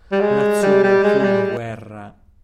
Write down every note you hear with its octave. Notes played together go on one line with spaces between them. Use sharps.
G3
G#3
G3
G3
G#3
G#3
G3